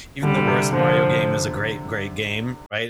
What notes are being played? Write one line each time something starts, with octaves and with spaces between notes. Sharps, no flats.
D3 G3
D3
C3
D3 F3